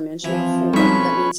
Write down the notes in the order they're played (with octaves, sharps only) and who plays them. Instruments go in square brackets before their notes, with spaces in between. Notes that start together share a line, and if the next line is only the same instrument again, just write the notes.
[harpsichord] E3 [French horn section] F3 C4
[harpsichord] B1 E5 [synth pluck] G3 D#4 [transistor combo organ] C#4 B4 C#6